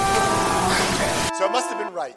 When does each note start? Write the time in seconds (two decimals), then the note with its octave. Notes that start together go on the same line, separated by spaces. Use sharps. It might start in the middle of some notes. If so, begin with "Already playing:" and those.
Already playing: G4 G5
0.29 E4 A#5
0.39 A5
0.50 G#5
0.61 A5
0.67 E4
1.05 E4
1.43 F4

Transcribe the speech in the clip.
so it must have been right.